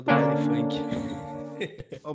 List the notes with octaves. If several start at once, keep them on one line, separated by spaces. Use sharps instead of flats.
D3 A#3 C#4 D4